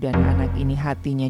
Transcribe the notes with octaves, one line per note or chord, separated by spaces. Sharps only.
F1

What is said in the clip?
dan anak ini hatinya